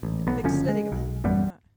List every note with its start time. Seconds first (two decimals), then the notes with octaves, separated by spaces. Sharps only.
0.03 A1
0.27 B1 B3
0.44 F#1 D3 F3 C#4
0.68 G#3
0.92 B1
1.24 A1 F#2 G3 B3